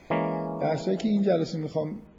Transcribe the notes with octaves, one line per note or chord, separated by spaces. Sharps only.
E3 G#3 A#3 C#4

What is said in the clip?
بحثایی که این جلسه می‌خوام